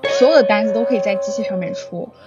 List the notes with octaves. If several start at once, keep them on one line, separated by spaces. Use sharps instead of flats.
C#5 D#5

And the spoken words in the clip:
所有的单子都可以在机器上面出，